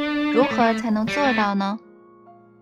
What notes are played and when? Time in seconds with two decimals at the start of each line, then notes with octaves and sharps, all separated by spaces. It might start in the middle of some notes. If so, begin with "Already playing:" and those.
Already playing: D4
0.43 C#4
0.51 A3
0.60 A#3
0.68 A3
1.08 G3
1.24 A3